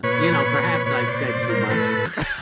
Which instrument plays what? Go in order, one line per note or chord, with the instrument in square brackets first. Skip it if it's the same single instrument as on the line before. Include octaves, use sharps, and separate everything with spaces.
[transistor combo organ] A#2 B4 C#5
A#2
A#2
A#2 B4 C#5
C5 D5
A#2
C5 D5
A#2
A#4 C5
A2 A4 B4